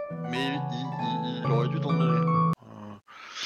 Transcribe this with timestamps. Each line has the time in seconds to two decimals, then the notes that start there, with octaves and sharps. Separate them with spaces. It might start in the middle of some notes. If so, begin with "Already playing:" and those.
Already playing: D5
0.10 E3 B3
0.24 F#5
0.35 B5
0.44 A5
0.54 C#3 G#5
0.85 B5
0.92 A5
0.99 E3 A3 G#5
1.44 C#3 D6
1.89 E3 B3 D6
2.00 E6
2.09 D6
2.27 C#6
2.33 A2 D6